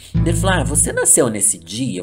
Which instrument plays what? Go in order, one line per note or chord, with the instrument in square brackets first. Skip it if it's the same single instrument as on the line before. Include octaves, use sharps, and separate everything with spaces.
[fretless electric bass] A#1 A2 E3